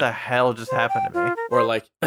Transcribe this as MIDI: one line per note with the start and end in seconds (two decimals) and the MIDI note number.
0.67 0.84 72
0.89 1.06 79
1.14 1.35 65
1.36 1.46 70
1.50 1.62 72